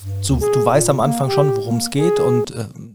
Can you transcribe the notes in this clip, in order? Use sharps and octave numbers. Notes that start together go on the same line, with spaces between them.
G2
D2
G#4
A#2
A#3
G4
A#3
G#4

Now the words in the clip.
du, du weißt am Anfang schon, worum es geht und äh,